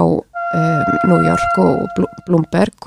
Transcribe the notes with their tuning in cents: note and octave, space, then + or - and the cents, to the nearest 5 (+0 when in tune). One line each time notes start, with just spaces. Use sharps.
F5 -25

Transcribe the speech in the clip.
um, New York og Bl- Bloomberg